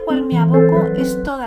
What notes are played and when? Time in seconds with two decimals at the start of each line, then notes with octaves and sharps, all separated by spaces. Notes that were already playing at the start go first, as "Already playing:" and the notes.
Already playing: A4 C5
0.10 C4
0.32 E3
0.53 C4 A4 C5
0.75 F#3 B4
0.98 C4 B4